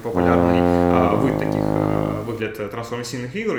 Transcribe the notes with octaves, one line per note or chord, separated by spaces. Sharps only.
F2
G#1